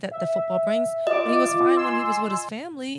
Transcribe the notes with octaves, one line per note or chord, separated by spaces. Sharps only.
E5
F4 D#5 D6
G#5 C6 E6